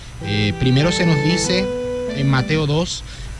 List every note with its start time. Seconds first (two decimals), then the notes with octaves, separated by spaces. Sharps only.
0.21 E3 G4
0.52 G4
0.83 G3 A4
0.99 E3
1.15 D3
1.30 E3
1.46 B3 B4
2.08 A3 D5
2.40 G3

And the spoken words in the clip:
Eh, primero se nos dice en Mateo 2,